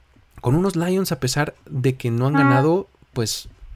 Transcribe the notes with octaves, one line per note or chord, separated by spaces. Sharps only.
C#4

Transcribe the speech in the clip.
Con unos Lions a pesar de que no han ganado, pues